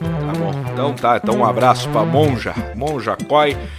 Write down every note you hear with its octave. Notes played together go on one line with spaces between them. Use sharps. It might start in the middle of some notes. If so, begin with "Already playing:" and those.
E3
D3
E3
C#3
B2
G#3
B2
B2
D3
E3
A2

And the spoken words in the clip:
tá bom. Então tá, então um abraço pra monja, monja Coin.